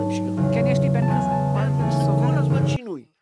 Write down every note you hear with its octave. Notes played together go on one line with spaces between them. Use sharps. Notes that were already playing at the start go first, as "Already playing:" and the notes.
Already playing: G#2 F#3 B3 A5
E2 C#3 F#3
A5
E2 C#3 G#3 B3 G#5
A5
A5
D#2 C#3 E3 A3 G#5
G#1 F#2 E3 G#3